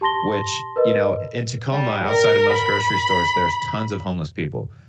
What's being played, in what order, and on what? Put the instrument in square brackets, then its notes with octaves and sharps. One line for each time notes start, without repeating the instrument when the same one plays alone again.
[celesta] G4 A5 C6 A#6 G7
A#4 B4 D#5
[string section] G3
A#4
B5